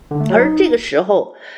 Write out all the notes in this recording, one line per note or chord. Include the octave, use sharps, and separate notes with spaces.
D3
A3
F#3
D#4